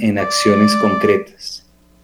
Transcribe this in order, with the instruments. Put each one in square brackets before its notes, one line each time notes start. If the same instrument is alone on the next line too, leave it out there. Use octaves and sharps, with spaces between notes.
[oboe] D5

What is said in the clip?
en acciones concretas.